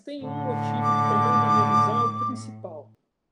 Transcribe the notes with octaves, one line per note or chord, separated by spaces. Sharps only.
A2 D3
D6